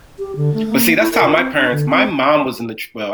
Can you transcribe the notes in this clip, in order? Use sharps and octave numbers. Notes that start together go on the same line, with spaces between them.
G4
D3
A3
A#3
E4
A#4
F4
C4
D4
D3
C4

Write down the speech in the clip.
But see, that's how my parents. My mom was in the well.